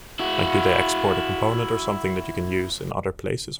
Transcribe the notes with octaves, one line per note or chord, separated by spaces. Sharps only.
E4 F#4